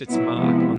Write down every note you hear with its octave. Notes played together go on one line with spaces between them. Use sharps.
B2 F#3 B3 E4
C3 F3 G#3 B3 E4